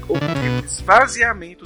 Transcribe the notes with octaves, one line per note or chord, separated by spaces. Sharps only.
C#3
D3
E3
C#3
B2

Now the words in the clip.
ocorrer um esvaziamento